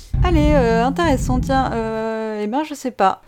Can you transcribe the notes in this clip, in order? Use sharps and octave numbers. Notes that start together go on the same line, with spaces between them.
C3
C#3
E3
F3
A#2
C3
C#3
E3
C#3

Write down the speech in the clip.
Allez, euh, intéressant, tiens. Euh, eh ben, je sais pas.